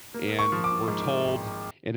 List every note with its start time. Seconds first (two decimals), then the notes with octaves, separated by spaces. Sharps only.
0.14 A#3
0.39 C#6
0.52 F3
0.64 D6
0.88 G#2
1.25 G#1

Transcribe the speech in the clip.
And we're told in